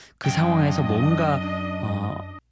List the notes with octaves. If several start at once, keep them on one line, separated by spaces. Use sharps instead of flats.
F#2 D4 D#5 G5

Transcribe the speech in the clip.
그 상황에서 뭔가 어,